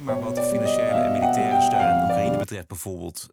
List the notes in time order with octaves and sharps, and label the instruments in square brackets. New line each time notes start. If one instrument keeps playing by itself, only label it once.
[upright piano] B2 C#5
D5
G3
D#5
F5
B2 E5
F#5
G3
G5
F#5
F2 F5
D5
D3 G3